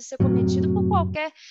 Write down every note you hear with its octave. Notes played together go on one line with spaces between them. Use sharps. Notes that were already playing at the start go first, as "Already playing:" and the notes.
F#2 A2 C3 F#3